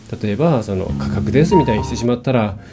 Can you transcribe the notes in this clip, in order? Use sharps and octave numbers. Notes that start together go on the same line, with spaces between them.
C#2
D2 A#5
C3